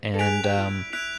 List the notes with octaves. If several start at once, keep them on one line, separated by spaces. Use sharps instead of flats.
A4
G#4 F#6 B6 D7 F7
G4
F4
E4
E4 F#6 B6 D7 F7